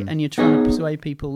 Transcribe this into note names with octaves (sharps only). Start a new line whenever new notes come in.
B3 D#4 G#4 C#5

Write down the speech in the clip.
hmm. and you're trying to persuade people